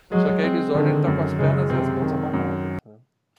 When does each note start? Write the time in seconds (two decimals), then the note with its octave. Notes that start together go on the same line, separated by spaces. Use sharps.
0.11 F#3 G#3
0.44 C4
0.75 D3 D#3
1.07 F#2
1.39 C#3 G#3
1.70 C3 C4
2.02 D#3
2.33 F#2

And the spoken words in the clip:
Só que aí eles olham, ele tá com as pernas e as mãos amarradas. Né?